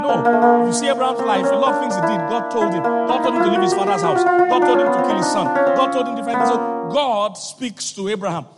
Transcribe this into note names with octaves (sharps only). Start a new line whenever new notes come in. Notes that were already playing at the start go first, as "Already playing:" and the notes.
Already playing: D4
A#3
A#3
A3
A#3
C4
C4
C#4
D4
D4
E4
E4
A#3
D#4
E4
E4 F4
F#4
G4
G4
F#4
F4
F4
F4
D#4
D4
C#4
B3
C4
D#4
D4
D4
C#4
C4
C#4
B3
A#3